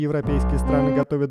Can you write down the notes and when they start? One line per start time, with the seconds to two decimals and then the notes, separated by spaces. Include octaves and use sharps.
0.23 B1
0.66 C4